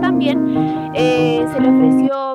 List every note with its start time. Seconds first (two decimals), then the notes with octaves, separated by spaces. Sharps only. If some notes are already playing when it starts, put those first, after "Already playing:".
Already playing: C3 D#4 F4
0.14 A#3
0.35 D#4
0.55 D#3
0.76 D#4
0.97 D#3
1.17 D#3
1.38 D#4
1.58 C4
1.79 D#3